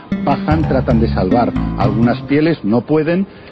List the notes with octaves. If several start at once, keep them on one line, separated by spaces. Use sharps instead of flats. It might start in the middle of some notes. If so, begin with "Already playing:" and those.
G3
G3
E2
C#2
C#2
C4
A1
C3
C3